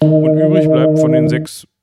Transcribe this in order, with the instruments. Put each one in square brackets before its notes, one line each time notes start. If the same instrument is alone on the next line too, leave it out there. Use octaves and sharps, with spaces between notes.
[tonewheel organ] D#3